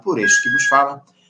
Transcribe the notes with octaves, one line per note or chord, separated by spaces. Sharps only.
G#6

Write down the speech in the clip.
por este que vos fala,